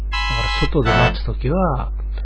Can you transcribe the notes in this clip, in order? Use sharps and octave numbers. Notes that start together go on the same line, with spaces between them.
G#5 B5 C6 E6
F2 A2 A4 E5 F#5 A5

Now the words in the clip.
だから外で待つときは、